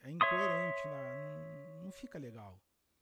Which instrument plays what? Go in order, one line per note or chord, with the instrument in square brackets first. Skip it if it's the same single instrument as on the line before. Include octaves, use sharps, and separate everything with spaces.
[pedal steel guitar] C#5 E5 C6 D#6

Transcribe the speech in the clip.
É, é incoerente, não, não, não, fica legal.